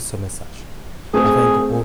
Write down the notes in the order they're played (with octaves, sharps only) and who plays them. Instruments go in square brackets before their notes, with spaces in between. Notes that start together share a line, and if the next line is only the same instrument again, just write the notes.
[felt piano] A3 C4 C5 [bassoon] G#4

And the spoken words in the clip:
ce message, afin que, ô